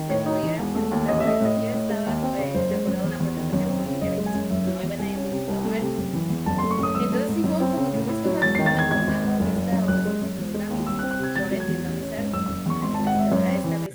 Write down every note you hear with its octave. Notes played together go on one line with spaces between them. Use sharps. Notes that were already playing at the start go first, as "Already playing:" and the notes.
Already playing: D#3
A2 C#5
D#4
E3
E1
A3
D#2
A1 D#5
E5
A3 D#5
E5
A2 D#5
A2
A2
G#3
D#2
C4
C#3
F#1 C5
G#3
F#2
E2
E2
D#3
F#2 C#5
C4
C#3
F#1 D#5
G#3
G#5
F#2
F#1 E5
F#3
E2
C2 G#5
C#4
C3
C2
A3
C3
F#1
E3
E2
F#1 A5
A3 C6
C#6
F#2 D#6
G#1 E6
A3
G#2
F#2
C4
C#3
A2
E4
F#3
E1 A6
D#3 C7
A6
E2 G#6
G#1 G#6
G#1
G#2
F#1
F#1
F#2
F#1 F#6
G#3
F#2
E1
G#3
D#2
C2 E6
F#6
C4
F#6
C3 G#6
E1 A6
F#3
G#6
E2
A1
C#4
G#2
F#1 E6
F#1 E6
E2 C#6
G#1 C6
G#1 A5
F#5
G#2 E5
F#2 C#5
C4
E3